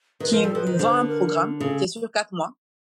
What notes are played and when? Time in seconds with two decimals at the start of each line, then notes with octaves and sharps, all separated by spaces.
0.20 D#3 B4
0.32 F3 A#4
0.43 G3 A4
0.55 F3 B4
0.66 D#3
0.72 C5
0.79 D3
0.91 B4
1.08 A#4
1.26 A#4
1.60 C#3 A4